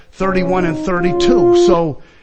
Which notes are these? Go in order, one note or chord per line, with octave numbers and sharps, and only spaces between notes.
F2 C3 F#3 C#4
D#4
D#2 C#3 F#3 F4